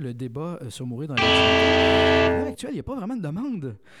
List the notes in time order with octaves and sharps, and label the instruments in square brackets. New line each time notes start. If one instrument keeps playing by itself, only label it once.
[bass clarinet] F2 [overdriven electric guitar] E4 G4